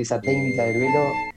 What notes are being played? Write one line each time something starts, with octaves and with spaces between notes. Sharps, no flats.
G2 C7
B1 A5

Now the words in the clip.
esa técnica del velo,